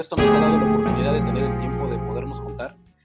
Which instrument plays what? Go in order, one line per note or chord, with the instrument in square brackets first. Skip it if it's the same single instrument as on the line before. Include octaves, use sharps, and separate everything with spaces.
[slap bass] D1 A#1 B3 [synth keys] A2 G4 G#4 [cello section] A3
[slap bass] B1 F#3 A3 [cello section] F3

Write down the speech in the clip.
Esto nos ha dado la oportunidad de tener el tiempo de podernos juntar